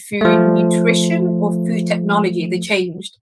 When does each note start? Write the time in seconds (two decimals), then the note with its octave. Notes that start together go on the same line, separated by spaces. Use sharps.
0.21 F3 A3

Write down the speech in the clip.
food nutrition or food technology. They changed